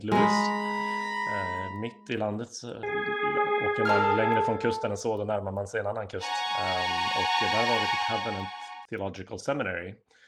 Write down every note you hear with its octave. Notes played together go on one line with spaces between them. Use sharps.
G#3 A#5 B5
G#4
A4 A#4 F6
F#5 G#5 A#5 C#6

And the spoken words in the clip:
Louis. Eh, mitt i landet åker man längre från kusten än så, då närmar man sig en annan kust. Um, och där var vi på Covenant Theological Seminary